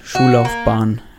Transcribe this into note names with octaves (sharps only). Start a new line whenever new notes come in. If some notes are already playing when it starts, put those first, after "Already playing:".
F#4
A#3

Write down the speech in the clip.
Schullaufbahn